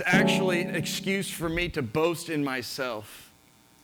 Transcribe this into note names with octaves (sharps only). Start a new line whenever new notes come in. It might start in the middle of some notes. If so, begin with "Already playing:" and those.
D#3 F#3 G3 A3 C#4